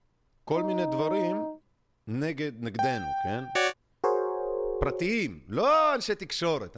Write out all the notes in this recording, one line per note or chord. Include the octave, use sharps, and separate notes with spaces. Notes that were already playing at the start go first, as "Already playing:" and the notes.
D#4
G5
F#4 C#5 D5
F#4 G#4 A#4 C5 C#5